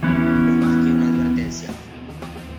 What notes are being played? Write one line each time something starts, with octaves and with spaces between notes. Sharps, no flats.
E3 B3 C#4 E4